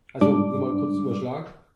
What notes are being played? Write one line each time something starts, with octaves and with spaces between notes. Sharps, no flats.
G#2 G3 D4 D6